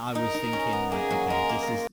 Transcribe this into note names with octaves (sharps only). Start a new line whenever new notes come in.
D#4 A#4
D#4
C#4
B3
A#3 G#4
F#3
G#3 A#4
A#3
F4